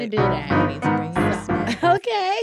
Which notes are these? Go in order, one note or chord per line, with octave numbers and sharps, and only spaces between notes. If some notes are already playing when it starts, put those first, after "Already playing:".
B1 B2 G3 B3
G1 G2 F3 B3 D#4
G#2 D#3 B3
G#1 G2 F3 G#3
G#1 G2 F3
C3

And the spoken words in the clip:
to do that. You need to bring your So- snack. okay.